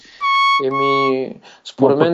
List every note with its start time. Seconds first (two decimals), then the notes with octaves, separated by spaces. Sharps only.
0.22 C#6
0.73 C#6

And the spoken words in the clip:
Еми, според мен...